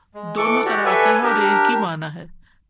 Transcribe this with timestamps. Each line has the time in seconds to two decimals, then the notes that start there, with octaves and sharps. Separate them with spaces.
0.14 G#3
0.37 E3 A4 C#6 D6
0.66 F#4 G4 D5
0.86 A4 B4 C#5 D5 E5 G#5
1.23 D4 G4 A#4